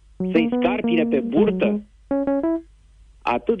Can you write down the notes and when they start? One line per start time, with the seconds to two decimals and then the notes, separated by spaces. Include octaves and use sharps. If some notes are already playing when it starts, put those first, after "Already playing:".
0.20 F#3
0.36 A#3
0.52 B3
0.84 A#3
1.37 G#3
1.47 F#3
1.64 G#3
2.11 C#4
2.27 C#4
2.43 E4